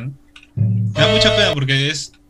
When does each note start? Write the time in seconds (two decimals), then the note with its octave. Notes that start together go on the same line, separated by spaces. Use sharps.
0.57 A2 C3 F#3
0.96 A1 A3 D#5 E5